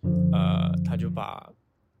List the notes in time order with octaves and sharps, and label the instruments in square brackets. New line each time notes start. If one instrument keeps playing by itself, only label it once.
[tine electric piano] F#2 D3 F3